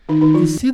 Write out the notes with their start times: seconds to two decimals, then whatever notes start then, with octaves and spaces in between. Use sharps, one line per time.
0.09 D#3 D#4
0.21 D#3 D#4
0.34 F3 F4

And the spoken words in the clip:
E se